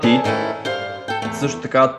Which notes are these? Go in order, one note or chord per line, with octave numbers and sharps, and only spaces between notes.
C#4 D4 G#4 A4 B4
G#2 D#3 A3 C#4 E4
G2 C5 F5
A4 G5
E2 A3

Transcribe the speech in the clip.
ти, също така